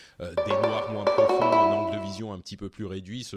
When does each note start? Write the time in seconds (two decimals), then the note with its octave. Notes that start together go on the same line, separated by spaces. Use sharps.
0.37 D5
0.51 C#5
0.64 D5
1.07 D5
1.18 C#5
1.29 F#4
1.42 E4
1.52 E4